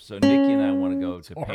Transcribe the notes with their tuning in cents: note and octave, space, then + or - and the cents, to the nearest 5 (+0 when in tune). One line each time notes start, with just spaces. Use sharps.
C#4 -5